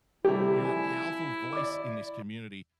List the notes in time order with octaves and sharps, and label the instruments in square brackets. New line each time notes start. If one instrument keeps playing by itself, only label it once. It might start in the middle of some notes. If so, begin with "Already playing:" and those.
[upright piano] C3 G3 A3 [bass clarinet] E4 [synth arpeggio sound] G4
[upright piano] F3 G#5
D5 D6